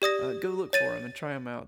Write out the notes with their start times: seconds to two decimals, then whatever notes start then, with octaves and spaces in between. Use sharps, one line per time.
0.02 G4 D5 D#6 A#6
0.73 C#5 A6 D#7